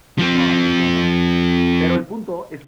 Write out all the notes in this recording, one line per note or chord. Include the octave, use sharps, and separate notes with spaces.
F3 C4